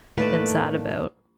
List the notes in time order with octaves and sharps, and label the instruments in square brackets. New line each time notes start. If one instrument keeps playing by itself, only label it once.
[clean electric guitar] A2 D#3 A#3 [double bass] A3 [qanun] B4 D5 A5